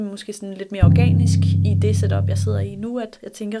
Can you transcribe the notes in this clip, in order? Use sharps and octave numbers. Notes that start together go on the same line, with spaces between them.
G2 C#3 E3 C4